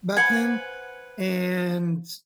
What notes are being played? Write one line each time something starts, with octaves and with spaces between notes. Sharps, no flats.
B4 C5 F#5 G#5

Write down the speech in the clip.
back then, and